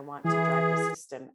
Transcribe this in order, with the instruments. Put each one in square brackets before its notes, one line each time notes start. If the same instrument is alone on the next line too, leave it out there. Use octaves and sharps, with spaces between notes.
[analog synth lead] E3 [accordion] G#4